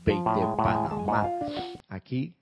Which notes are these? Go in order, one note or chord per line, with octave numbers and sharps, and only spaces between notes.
F3
A2 A5
G#3 G#5
A2 F#5
G#3 G#5
G#3 A5
G#5
G#2 F#5
G#5
F4 F5
D4
F4 F#5